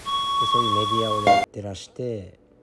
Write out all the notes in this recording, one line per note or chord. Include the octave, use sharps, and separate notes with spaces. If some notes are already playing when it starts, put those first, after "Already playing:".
C#6
F5